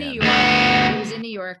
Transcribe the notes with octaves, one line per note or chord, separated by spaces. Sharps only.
D2 B3